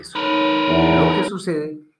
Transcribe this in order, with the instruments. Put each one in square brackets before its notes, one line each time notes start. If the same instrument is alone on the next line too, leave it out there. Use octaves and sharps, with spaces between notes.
[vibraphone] D#4 C#5 [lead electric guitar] A#4 B4
[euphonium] E2